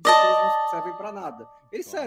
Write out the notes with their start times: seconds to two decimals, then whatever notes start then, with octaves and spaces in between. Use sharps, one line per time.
0.05 D5 D#5 A5